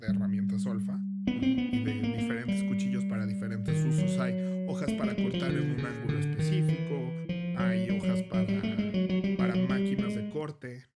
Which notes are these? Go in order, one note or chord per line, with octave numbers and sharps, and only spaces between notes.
G3
B3
C4
B3
B3
B3
A#3
A#3
G3
D#3
F#3
A3
G#3
G3
F3
D3
C#3
D3
D#3
E3
F3
F#3
G3
F#3
F#3
G3
A3
G#3
F#3
F#3
G3
F#3
F#3
G3
G#3